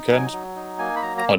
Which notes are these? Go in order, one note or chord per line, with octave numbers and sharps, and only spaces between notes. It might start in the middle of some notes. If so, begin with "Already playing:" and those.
Already playing: D#4
F#3 G#5
F#3
D#4
A#3 G#5
B5
F#3 A#5
A#5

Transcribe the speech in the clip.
kennt. Und